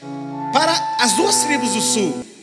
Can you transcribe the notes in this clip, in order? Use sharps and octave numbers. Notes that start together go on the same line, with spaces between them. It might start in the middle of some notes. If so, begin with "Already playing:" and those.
Already playing: C#3 E3 C#4
A5
B2 B3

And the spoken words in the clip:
para as duas tribos do sul.